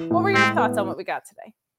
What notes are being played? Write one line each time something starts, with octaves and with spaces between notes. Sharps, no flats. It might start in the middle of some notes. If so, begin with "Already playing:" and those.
Already playing: E3
A2
G#3 C4
B3